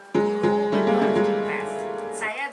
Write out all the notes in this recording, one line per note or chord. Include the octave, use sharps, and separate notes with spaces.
F#3 G#3
F#3 G#3
G3 A3
G#3 A#3
G3 A3
F#3 G#3